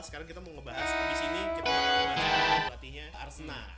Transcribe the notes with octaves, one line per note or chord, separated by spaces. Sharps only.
D#4 E4 F#5
C#4 G#4 B4 F#5
D#3 E3 G#3 G5 A5 B5